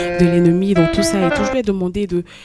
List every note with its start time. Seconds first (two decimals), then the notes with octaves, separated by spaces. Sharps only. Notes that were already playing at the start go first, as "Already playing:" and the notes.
Already playing: F3
0.75 E4
0.98 E4
1.21 C4
1.30 D4
1.38 C4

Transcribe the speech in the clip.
de l'ennemi dans tout ça et tout. Je lui ai demandé de